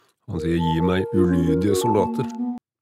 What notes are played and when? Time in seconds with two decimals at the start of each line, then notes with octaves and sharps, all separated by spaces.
0.35 A#4
0.59 A5
0.79 A#4
1.14 F4
1.28 C#4
1.46 A#4
1.69 F#4
1.82 A5
1.95 A#3
2.37 B3